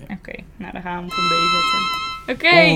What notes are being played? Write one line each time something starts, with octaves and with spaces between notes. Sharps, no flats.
C6 E6